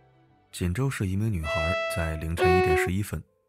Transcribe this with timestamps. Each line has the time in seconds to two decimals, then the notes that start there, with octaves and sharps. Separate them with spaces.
1.44 E5
2.38 F#4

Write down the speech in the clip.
锦州市一名女孩在凌晨一点十一分，